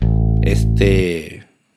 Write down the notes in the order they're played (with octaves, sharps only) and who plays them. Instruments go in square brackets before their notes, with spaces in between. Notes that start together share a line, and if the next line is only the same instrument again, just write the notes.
[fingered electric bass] A1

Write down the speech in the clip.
este